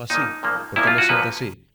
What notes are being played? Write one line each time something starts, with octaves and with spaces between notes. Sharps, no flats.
A#2 F3 A#3 D#4
A#2 F3 A#3
A#2 F3 A#3 E4
F4
F#4
A#2 F3 A#3 B4